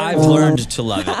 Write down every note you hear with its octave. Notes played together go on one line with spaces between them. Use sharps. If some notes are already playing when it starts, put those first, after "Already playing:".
D#3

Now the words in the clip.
I've to learned love- to love it.